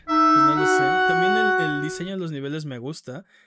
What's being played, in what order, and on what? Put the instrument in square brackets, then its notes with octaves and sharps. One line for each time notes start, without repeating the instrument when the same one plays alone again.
[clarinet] D#4 [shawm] E5
[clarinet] F#4 [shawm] F#5